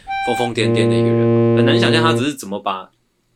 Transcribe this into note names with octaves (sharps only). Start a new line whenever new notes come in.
G5
A#2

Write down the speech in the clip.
疯疯癫癫的一个人嘛，很难想象他只是怎么把